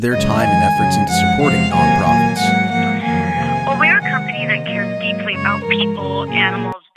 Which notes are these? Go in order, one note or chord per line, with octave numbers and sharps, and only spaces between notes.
F#2 C#3 G#3 D#5
F2 D#3 G#3 G#5
F2 C#3 F#3
F#2 F3 G#3 F#5
C3 F3 G#3 F5
C3 D#3 F#3 A#3 G#5
A#2 F#3 A#3 G#5
G#2 F#3 A#3 F#5
G#2 F3 A#3 F#5
F2 D#3 F#3 A#3 G#5
C3 D#3 A#3
C3 F#3 A#3
C3 D#3 G#3 F#5
C3 D#3 A#3 D#5
A#2 F#3 A#3 D#5
G#2 F#3 A#3
F#2 C#3 G#3 C#5
G#2 F3 G#3 A#4
F#2 C#3 F#3 A#4
A#2 F#3 A#3 G#4